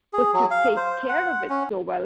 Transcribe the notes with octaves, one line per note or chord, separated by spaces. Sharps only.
G#4
F#3
F5
C5
F#5
C#4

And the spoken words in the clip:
was to take care of it so well.